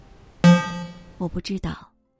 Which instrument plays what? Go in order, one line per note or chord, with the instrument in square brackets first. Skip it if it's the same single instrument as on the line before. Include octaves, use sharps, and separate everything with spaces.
[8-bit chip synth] F3